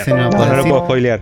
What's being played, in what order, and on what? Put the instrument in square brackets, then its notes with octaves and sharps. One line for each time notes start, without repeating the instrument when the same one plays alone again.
[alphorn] F3 [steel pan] D5